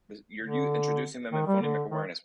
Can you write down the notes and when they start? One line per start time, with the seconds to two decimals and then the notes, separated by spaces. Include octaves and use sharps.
0.43 D3
1.33 D#3
1.47 G3
1.62 D3
1.91 D#3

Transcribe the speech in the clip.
you're introducing them in phonemic awareness.